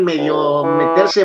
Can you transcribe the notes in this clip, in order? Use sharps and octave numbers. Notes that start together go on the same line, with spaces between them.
C#2
E3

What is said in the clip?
medio meterse